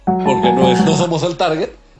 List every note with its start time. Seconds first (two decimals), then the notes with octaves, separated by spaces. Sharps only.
0.07 F#3 F#5
0.26 F#3 A5
0.43 F#3 G#5
0.61 F#3 G#5
0.79 F#3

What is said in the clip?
porque no es, no somos el target.